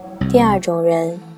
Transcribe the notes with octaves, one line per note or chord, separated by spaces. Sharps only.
C2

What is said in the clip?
第二种人